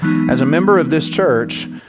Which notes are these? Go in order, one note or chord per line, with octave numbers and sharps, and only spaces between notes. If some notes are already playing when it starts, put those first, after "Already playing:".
E3 F#3 G#3 B3 D#4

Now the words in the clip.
as a member of this church,